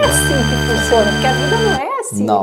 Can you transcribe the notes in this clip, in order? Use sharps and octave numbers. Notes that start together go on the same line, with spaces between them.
D2 G6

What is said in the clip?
é assim que funciona, Sim. porque a vida não é assim, não.